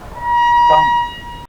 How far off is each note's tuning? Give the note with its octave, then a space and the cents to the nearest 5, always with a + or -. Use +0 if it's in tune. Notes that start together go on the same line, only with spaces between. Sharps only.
A#5 +40